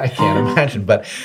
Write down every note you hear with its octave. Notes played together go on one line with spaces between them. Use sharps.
D#3 A#5 C6
G3 B3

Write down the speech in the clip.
I can't imagine, but